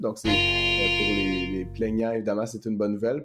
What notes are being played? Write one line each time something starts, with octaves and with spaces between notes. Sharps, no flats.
F#1 F4 A#4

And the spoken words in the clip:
Donc c'est euh, pour les, les plaignants évidemment c'est une bonne nouvelle.